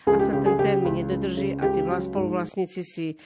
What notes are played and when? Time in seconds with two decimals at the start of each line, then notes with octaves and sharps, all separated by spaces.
0.07 C#2 G#4
0.19 G4
0.33 C#3 G4
0.46 G#4
0.59 C#3 G4
0.85 C#2
1.11 C#2
1.37 C#3
1.62 C#2 G4
1.89 F#3
2.15 G#2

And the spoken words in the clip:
Ak sa ten termín nedodrží a tí spoluvlastníci si